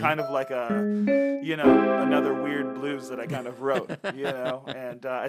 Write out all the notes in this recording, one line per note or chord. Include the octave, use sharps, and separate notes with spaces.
E5
G#3
C#4
G#3 C4 E4 G4